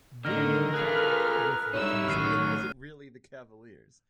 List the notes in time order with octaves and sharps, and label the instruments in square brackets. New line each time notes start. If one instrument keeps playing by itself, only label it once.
[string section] A2 D#3 D#5 [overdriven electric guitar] D3 [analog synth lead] A#4 [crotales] F6
[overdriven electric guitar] F4 G#4 [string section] A4 B4 F6 [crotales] F#6
[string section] G3 E6 [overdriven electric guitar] D#4 E4 [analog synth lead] C#5
[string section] A1 [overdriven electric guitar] D#3 F#3 [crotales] F6 C7 D#7